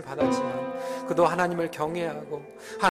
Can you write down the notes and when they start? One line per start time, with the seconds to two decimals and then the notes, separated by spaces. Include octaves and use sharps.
0.21 B3 C4